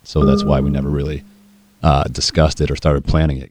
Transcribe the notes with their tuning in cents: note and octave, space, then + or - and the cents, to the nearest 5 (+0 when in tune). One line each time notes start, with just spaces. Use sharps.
G#3 -45